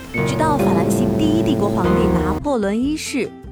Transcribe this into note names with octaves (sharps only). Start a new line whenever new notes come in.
F#1 A#2 C#7
A2 G3 C4 F4 D#7
D#2 F3 B3 C6